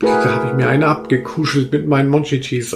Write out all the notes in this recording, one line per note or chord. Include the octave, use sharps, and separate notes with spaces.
A3 E4 F#4 G#4 A#4 B4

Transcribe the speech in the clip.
da habe ich mir eine abgekuschelt mit meinen Monchichis.